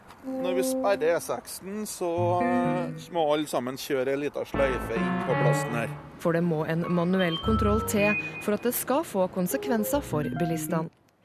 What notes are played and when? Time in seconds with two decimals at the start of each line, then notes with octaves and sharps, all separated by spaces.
0.25 C4
2.18 A2
2.40 B3 A6
2.65 D#3 B3
4.54 A1 A3
4.96 F#3 F4
5.29 D3 C#4
6.84 C#6 D#6
7.19 G7
7.43 C#2 G2 C#3 E6
7.79 A#4
7.98 D#3 C7 D#7
9.51 G#4
9.64 G#4
9.79 C5
9.93 B1
10.12 B2
10.23 G6
10.36 F5
10.53 D#3
10.69 F3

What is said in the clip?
når vi sperrer E6-en, så må alle sammen kjøre ei lita sløyfe inn på plassen her. For det må en manuell kontroll til for at det skal få konsekvenser for bilistene.